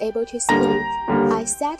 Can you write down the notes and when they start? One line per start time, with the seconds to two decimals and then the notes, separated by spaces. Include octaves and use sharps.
0.49 D#2 D3 G3 A#3 A#5 A#6
1.08 D#2 D3 G3 A#3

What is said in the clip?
able to speak, I said